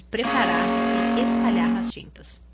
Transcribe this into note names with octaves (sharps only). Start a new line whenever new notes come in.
A#3 C#4 G#4